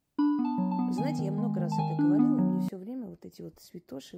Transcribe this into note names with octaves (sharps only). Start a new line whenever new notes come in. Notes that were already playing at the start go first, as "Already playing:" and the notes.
D4 B5
B3
A5
F#3
A5
B3
D#3 G#5
D#3
G#3
D#3
A5
D#3 G#5
D4
B3
F#3